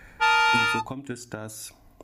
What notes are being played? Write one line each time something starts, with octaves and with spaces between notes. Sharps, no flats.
A#4 A5 D#6